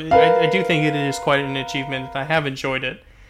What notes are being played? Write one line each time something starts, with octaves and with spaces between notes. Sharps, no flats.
A#4 B4 F5